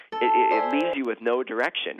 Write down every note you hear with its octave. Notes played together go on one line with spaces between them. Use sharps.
A4
C5 D5 E5 G#5 B5 C6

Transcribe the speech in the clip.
it, it leaves you with no direction.